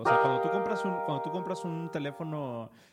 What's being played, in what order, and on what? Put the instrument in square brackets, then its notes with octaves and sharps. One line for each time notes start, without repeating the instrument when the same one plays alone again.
[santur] G4 A#4 D#5 F5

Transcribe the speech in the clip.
O sea, cuando tú compras un cuando tú compras un teléfono